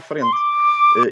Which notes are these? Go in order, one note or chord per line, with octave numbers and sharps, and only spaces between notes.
C6
D6